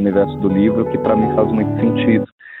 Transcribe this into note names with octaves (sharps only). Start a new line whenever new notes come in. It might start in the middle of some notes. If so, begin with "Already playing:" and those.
Already playing: E2
G#4
D3
G#4
A3
B4
F#3 B4
A4
E2
G#4
D3
F#4
A2 E4
D4
G#3
B3
G#3
C#4